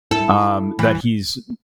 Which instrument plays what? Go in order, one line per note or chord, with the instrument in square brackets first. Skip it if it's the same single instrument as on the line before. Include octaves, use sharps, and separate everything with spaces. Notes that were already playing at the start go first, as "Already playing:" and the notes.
[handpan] E4 [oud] A4
[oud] E3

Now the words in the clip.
um, that he's